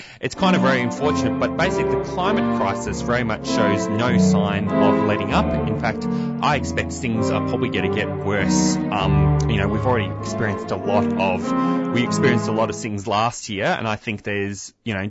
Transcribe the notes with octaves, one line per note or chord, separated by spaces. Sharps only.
A2 F#3 B3 D4 F4
F2 C#3 F3 A3 C4
C#2 C#3 E3 G3
A#2 G3 A#3 D4 F4
C#2 C#3 F3 A#3
A2 F#3 A3 C4 E4
F#2 D#3 F#3 A3
C3 E3 G#3 C4 E4
D#2 D3 F3 A3
D3 F#3 A#3
E2 C#3 F#3
G2 D#3 G3 C4
F#2 D3 G3
D#2 D#3 F#3 B3 D#4
D2 D3 G3
G#2 D#3 G#3 C#4
G2 E3 A3 C#4 F4
G2 D#3 G3 A#3
C#3 F3 G#3 C4
A2 E3 G#3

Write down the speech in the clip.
it's kind of very unfortunate, but basically the climate crisis very much shows no sign of letting up. In fact, I expect things are probably going to get worse. Um, you know, we've already experienced a lot of we experienced a lot of things last year, and I think there's you know in